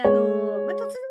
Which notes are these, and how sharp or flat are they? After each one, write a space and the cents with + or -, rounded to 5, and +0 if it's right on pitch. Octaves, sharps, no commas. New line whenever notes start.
G#3 +0 C#5 +0